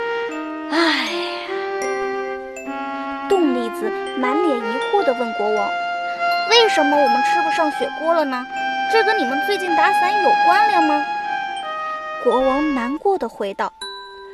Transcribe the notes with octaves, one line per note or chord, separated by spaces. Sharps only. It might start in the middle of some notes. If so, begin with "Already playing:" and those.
Already playing: A#4
D#4
F4
G4
C#4
F4
G4
G#4
A#4
F5
F5
G5
G#5
G5
G5
G5
G#5
G5
D#5
C#5